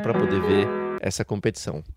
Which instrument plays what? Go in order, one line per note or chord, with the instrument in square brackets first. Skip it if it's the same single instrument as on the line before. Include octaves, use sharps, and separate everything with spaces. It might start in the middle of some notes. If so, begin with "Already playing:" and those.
Already playing: [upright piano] G#3
[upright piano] E2 [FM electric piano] F#4
[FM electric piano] G#4
[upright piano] G#3 [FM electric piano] F#4